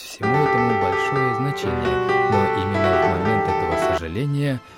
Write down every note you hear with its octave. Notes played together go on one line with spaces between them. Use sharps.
F#2 F#3 G4
A4
G4
A4
G4
A4
G4
A4
G4
B2 G3
F#4
G4
A4
E4
F#4
G4
E2 D#3 G3 A4
A4
G4
A4
E4
F#4